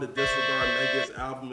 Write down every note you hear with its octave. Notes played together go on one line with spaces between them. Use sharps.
C5 D5 E5 C#6